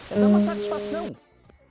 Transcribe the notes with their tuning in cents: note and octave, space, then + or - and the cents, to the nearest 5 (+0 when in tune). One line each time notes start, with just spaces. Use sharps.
G#3 -15